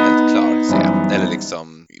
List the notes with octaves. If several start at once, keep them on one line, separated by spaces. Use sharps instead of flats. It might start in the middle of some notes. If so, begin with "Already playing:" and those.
Already playing: B3 D#4
F#1 F#2 E3 G3